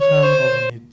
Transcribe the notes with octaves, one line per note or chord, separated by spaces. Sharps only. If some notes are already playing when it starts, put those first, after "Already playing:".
Already playing: C#5
C5